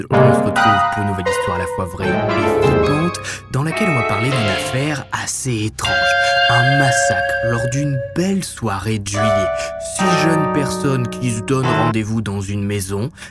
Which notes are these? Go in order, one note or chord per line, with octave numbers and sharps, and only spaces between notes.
C3 G3 G#3 A#3
F5 G5 A#5 B5 D#6 F#6
B4 A#5 C6
G#1 F#3 A4 G5
A2 G#3
E4 F4 D5 E5 D7
C#2 G#2 A3 A4
G#1 E2 G3 G#3 C5 E6
C#6 D#6 G#6 C#7
D#4 F#4 G#4 A4 E5
D3 C5 F5
C#5 F5 G6
D5 E5 F#5
F#3 D#4 A4 D5 G5
D#3 E3 F#4 A4 C5 E5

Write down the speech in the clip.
Aujourd'hui, on se retrouve pour une nouvelle histoire à la fois vraie et flippante, dans laquelle on va parler d'une affaire assez étrange. Un massacre lors d'une belle soirée de juillet. Six jeunes personnes qui se donnent rendez-vous dans une maison